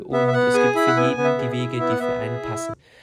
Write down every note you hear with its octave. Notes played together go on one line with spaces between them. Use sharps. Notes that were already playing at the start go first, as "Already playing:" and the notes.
B3 E5
E5
B3 F#5
G#4 G#5
E4 B5
F#5
B3 G#5
B3
E5
G#4
E5
E4
B3 E5
F#5
B3 E5
G#4
E4